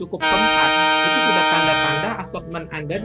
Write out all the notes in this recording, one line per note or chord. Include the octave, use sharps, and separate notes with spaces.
D#4 A#4 G5